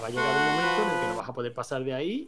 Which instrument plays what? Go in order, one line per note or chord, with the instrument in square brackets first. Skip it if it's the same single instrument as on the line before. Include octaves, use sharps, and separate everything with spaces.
[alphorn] A3 [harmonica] F#4 C6 [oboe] F#5
[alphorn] F3 [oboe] B4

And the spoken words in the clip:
Va a llegar un momento en el que no vas a poder pasar de ahí